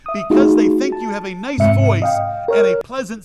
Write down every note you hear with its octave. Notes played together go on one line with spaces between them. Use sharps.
E5 D#6
A3 D#4 F4 F#4 G#4
A5
G#2 C3 E5 C#7
D#5 F5 G5
A#4 C#5 F6